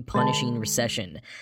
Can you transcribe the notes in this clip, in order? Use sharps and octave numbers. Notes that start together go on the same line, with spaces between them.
D3 G#3 C5 A5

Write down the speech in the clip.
punishing recession.